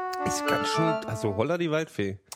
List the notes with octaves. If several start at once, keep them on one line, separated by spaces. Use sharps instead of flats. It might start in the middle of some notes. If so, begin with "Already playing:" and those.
Already playing: F#4
D4
A4 F#6
F6
A3 D6
F6
A3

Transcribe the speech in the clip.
Ist ganz schön, also holla die Waldfee.